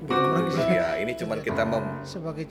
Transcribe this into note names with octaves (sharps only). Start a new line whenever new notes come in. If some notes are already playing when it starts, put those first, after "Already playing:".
C4 F#4 D6
E4
F#1 A3